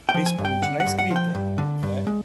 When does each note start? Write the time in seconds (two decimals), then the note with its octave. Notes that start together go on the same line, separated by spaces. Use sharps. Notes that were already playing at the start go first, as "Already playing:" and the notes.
0.09 G5
0.14 F3
0.26 G#5
0.38 G2
0.45 G5
0.62 D3 F#5
0.80 F#5
0.86 G2
0.99 F#5
1.11 F3
1.16 G5
1.35 G2
1.58 D3
1.83 G2
2.07 G#3